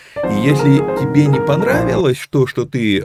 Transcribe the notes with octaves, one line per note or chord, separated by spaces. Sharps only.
D5
G#1 G#2 F3 C5
G#4
A#4
G#4
C5
G#1 G2 D#3 A#4
G#4
A#4
A#4
A#1 A#2 F3 C5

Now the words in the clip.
И если тебе не понравилось то, что ты...